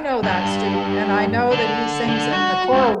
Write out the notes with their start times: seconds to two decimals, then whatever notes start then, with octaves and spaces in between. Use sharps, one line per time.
0.23 G2
1.51 D3
2.08 D3
2.32 F#4
2.72 C#2